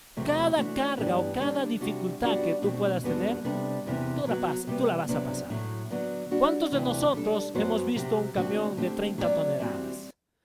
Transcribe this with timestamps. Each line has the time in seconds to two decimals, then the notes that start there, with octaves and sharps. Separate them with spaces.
0.17 E2 C3 F#3 A3
0.57 E3 A3 D4 F#4
0.98 G2 E3 B3 D4 G4
1.39 D3 G3 D4 A4 D5
1.81 C3 G3 D4 F#4
2.22 G3 B3 D4 F#4
2.62 B2 A3 C4
3.04 E2 D3 G3 B3 F#4
3.44 C3 G3 B3 D4 A4
3.86 E2 C3 E3 B3
4.27 F#3 B3 F#4
4.67 C3 G3 B3
5.08 E2 C3 F#3 B3 D4
5.50 A2 F#3 A3
5.90 D3 F#3 B3 F#4
6.31 G3 D4 F#4
6.72 D2 C3 E3
7.14 G3 D4 A4
7.55 F#2 F#3 B3 F#4 C5
7.95 C3 F#3 C4 G4
8.36 D2 D3 A3 C4 F#4
8.77 D3 A3 C4 G4
9.18 F#3 C4 G4 D5
9.59 E3 G3 C4 F#4